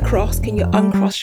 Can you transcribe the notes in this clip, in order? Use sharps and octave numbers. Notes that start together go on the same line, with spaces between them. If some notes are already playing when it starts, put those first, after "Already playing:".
A1
E1
A2
F2
G3
G3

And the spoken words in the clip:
crossed, can you uncross